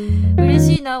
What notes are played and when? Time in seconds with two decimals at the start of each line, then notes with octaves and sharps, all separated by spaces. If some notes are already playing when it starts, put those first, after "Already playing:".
Already playing: G#3
0.09 F2
0.24 F2
0.38 D#3 F4
0.48 C#4
0.54 D#3 D#4